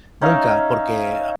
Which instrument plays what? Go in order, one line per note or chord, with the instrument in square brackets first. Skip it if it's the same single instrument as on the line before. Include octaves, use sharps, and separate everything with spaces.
[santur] C#4 D#4 E5 F5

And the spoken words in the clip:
nunca, porque